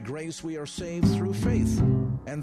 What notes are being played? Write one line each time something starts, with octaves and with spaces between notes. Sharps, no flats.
F3
G#2 G3
G#1 D2
G#2 C3